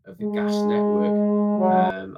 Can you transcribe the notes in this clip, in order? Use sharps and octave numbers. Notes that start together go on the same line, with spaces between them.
G#3
F#3